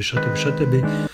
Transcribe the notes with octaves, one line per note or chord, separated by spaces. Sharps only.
D#3 G#3 C4 B4
D#3 G#3 D4